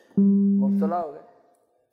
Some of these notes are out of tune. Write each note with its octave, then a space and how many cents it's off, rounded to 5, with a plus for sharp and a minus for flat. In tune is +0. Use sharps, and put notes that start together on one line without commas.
G3 +25